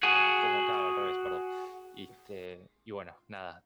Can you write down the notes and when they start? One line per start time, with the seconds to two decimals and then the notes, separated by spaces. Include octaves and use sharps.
0.03 F#4 G#4